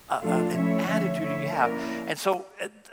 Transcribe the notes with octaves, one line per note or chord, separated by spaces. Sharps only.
A2 F3 A3 D4 F4 A4
F3 A3 C#4 E4 C#5 E5
D3 F3 A3 C#4 C#5 E5
D3 A3 E4 C#5 E5
F3 A#3 C#4 E4 A#4 D5